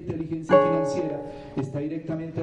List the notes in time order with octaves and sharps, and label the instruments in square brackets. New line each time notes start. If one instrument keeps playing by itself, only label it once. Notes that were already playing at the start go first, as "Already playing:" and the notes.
[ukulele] D4 G#4 C#5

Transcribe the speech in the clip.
inteligencia financiera está directamente